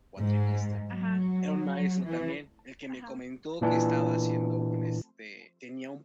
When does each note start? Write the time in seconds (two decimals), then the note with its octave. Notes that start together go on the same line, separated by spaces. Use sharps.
0.18 G#2
0.86 F#3
2.01 E3
3.61 A#2 E3 D4